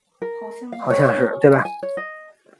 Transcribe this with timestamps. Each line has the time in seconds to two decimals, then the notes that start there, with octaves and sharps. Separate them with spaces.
0.22 A#4
0.72 F5
0.90 C#5
1.65 G#5
1.83 C#5
1.97 D#5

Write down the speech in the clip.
好像好像是，对吧？